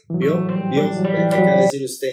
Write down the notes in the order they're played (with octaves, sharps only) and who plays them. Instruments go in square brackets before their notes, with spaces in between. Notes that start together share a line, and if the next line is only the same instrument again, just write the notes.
[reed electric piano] E3
F#3
[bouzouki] A3
[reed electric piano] F#3
[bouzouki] C4
[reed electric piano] G3
[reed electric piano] G3 [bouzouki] D4
[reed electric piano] E3
F#3
[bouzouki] G3
[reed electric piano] E3
[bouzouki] G3
[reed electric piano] F#3